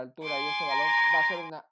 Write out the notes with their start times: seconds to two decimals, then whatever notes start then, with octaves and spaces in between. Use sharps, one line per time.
0.22 G#5 C6 D6
0.71 A#5